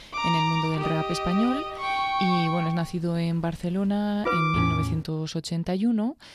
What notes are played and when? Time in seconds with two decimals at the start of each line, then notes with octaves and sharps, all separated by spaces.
0.13 A#5 D6
0.77 G4 D#5
1.79 G5 C#6
4.25 F4 B4 D6
4.54 E2 A2 C#4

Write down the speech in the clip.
en el mundo del rap español, y bueno, es nacido en Barcelona en 1981,